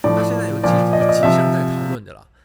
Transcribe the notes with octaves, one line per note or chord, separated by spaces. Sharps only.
A2 F3 D5
A#2 F3 D5
D#5
D5
D#5
C3 F3 E5